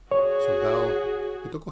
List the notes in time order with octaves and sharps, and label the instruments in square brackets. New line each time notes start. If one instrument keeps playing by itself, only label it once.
[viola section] F#4 G#4 [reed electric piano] C#5